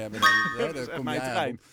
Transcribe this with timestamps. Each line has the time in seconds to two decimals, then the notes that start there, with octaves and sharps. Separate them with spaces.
0.22 C#6 D#6 G6 A6 A#6